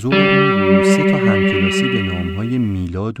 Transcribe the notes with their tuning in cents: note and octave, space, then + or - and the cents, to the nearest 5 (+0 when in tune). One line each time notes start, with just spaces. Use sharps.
G3 -20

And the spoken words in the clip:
ظهر اون روز سه تا همکلاسی به نامهای میلاد